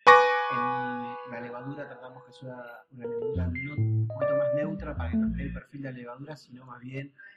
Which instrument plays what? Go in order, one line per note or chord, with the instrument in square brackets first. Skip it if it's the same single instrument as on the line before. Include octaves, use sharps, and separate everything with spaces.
[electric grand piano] B4 G#5 C#6 D6 A#6
[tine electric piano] A#4
A4
F2
C7
A2
D#5
D5
G3
A#1
E2
A3
A#1